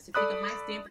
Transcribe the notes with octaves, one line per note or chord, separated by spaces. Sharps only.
A4 D5 B5 D#6 F#6